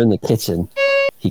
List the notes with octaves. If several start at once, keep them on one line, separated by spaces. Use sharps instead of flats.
C#5